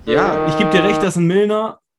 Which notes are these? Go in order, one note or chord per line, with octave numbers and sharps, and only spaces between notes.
D3
F3
D#3